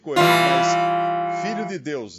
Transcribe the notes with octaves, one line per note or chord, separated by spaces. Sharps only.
E3 G3 F4